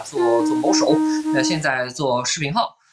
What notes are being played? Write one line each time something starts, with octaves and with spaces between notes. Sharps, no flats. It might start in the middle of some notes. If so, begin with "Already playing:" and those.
F4
D#4
D#4
D#4
D#4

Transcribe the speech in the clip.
做做某手，那现在做视频号，